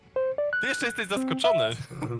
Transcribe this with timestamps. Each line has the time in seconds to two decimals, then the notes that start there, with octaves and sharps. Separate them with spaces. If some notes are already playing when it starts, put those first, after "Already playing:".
0.16 C5
0.38 D5
0.53 F#6
1.17 C4
1.44 E5